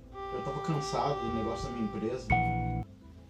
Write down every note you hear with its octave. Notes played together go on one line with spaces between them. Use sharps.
G4
A#1 E3 F#5 C#7